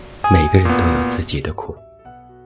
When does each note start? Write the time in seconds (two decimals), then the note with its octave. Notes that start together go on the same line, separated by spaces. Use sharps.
0.24 G#5 D#6
0.65 A#2 B3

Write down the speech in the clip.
每个人都有自己的苦。